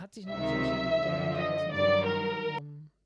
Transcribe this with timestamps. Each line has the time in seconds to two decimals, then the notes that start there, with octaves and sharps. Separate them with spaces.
0.28 C#2 C3 D#3 E5
0.99 F#2 D3 F3
1.34 D#5
1.71 G2 D#3 F#3 D5
2.06 A#4